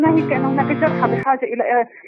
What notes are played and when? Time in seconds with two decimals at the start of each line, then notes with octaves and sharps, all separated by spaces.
0.05 A#2 C#3
0.32 F3 A#3
0.60 A#2
0.87 F3 A#3
1.04 C3